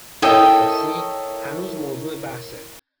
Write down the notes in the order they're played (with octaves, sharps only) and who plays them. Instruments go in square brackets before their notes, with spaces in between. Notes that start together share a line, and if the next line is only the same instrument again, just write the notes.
[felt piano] E4 A#4 C#5 [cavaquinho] A4 D#5 G5